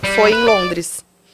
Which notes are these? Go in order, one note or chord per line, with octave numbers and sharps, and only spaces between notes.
G3
B4
D5